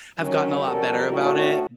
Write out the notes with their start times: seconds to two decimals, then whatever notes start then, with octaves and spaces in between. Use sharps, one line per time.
0.19 D#3 F#3 C#4
0.63 F2 G3 F#4 A4 A#4
1.09 A2 A3 C#4 D4 F#4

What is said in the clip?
have gotten a lot better about it.